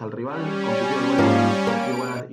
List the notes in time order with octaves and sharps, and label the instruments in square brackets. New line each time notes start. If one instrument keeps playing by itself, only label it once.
[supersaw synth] G3 C#4
[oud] G#2 F3 A#3
[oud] A#3 C#4 [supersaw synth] D7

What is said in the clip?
al rival, compitió igual a igual, compitió igual,